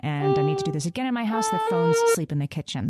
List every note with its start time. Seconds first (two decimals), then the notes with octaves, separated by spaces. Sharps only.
0.20 G4
1.31 A4
1.67 A#4